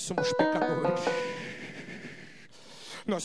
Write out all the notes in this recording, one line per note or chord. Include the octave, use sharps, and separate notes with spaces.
B4
D#4
B3
F3
B4